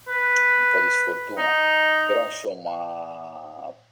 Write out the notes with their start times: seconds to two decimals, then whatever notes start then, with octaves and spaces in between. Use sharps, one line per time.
0.08 B4
1.38 D#4